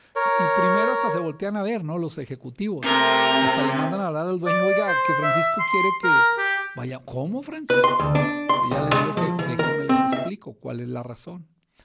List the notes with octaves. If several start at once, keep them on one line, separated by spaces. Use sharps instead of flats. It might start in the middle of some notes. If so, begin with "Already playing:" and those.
A#4 C#5
C3 A3 A#4
D5
C5
E5
C6
A#4
G4
B4
C6
D2
D4
C6
C2
G#3
F3
E3
A#4
C4
E5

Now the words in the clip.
Y primero hasta se voltean a ver, ¿no? Los ejecutivos. Y hasta le mandan a hablar al dueño, oiga, que Francisco quiere que vaya. ¿Cómo, Francisco? Entonces ya les digo, ok, déjenme les explico cuál es la razón.